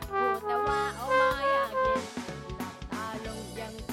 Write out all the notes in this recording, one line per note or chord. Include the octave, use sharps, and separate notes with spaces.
G4
G#4
C5
C#5
C5